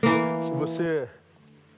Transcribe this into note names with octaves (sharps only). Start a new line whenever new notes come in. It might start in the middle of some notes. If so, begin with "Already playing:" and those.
E3 A#3